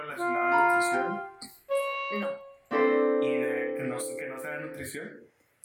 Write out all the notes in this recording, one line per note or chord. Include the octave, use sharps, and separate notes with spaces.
F4
A#5 B5
G4 G5
C#5
C4 D4 E4 A4 B4 C5